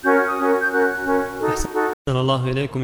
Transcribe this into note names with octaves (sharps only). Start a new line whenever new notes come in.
C#4 F#4 A#4 G6
F6
D#6
C#4 F#4 A#4
G6
C#4 F#4 A#4 F#6
C#4 F#4 A#4
D#4 F#4 A4
D#4 F#4 A4